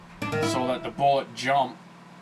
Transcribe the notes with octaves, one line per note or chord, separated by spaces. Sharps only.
D4
D#3
E4